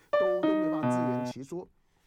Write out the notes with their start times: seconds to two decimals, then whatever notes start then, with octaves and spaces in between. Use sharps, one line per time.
0.13 D5
0.43 D#4
0.83 B2